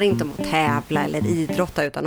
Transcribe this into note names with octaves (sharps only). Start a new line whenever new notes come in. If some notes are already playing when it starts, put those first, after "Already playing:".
A#2
G3 D4
A#2
G3 D4
G#2
G3 D4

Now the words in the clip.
inte om att tävla eller idrotta utan